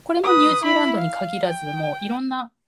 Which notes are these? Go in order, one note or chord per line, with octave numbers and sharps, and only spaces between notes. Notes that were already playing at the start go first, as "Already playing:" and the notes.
B4 D#6
E4 B5
F5
G5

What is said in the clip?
これもニュージーランドに限らずもういろんな、